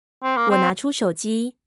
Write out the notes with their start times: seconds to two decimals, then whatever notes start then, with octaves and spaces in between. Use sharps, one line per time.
0.24 C4
0.37 A#3
0.50 C4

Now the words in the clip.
我拿出手机。